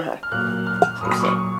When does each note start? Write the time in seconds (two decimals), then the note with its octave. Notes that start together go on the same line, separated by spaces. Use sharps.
0.23 F6
0.32 A#2 F#3 A#3 F#6
0.67 F6
1.01 A#2 F#3 A#3 D#6
1.24 C#6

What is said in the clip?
här. Ska vi se.